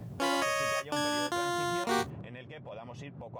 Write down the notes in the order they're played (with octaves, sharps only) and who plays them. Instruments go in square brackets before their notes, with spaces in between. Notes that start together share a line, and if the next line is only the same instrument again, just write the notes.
[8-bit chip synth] C#4 F4 B5
C#5 D#5
D4 G#6
F4
A#3 F#4 G4